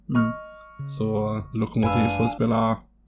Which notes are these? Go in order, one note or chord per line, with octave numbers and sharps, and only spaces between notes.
D#5 C#6 F6
C#3
F#2 G#3 D4 B4 F5 G#5 B5 E6